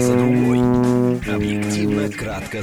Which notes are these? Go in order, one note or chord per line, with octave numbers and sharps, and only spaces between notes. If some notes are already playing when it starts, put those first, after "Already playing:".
Already playing: B2
G#2